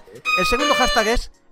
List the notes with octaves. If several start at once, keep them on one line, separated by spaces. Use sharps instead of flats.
D#6
D5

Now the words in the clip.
El segundo hashtag es